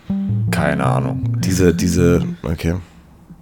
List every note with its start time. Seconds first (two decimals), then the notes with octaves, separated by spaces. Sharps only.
0.10 G3
0.29 A2
0.47 F3
0.66 C4
0.85 C3
1.04 C4
1.23 A#2
1.41 F3
1.60 F3
1.79 A3
1.98 C3
2.16 F3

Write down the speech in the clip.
Keine Ahnung. Diese, diese, okay.